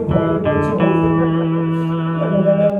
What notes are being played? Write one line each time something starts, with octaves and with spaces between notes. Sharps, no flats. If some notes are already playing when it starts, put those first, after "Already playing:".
E3
D3
E3